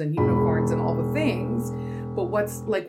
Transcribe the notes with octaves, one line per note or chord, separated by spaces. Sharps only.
E1 B5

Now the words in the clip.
and unicorns and all the things." but what's like